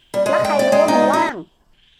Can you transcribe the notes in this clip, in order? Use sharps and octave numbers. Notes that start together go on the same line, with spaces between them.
G3
G#3
G5
D5
G#3
D#4
D#4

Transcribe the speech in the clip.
แล้วใครรู้ว่ามันว่าง